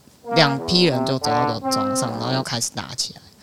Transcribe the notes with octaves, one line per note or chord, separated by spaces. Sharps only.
A#3
E2
C3
D3
C4
B1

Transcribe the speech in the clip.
两批人就走到走走廊上，然后要开始打起来，